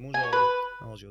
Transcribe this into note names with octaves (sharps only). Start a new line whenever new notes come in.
G#5
C#5
B4